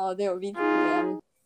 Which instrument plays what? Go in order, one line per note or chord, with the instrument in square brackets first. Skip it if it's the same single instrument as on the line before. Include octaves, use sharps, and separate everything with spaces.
[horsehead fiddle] D#4 G#4 [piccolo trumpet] F4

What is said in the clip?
det er jo virkelig en